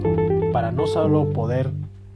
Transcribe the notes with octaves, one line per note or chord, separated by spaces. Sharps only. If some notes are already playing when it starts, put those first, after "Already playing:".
E2 E3 A4
A4
G4
A4
A4
G2 D3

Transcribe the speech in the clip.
para no solo poder